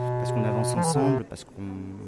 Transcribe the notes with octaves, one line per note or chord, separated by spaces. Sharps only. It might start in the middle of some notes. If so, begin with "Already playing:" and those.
Already playing: B2
F3
E3
D3
C3